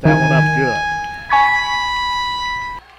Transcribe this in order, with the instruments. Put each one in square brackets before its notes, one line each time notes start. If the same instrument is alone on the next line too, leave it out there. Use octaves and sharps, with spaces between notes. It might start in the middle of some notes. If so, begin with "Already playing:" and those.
[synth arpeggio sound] D#3 [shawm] G#5
[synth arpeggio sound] G#5 C#6 G#6 [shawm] B5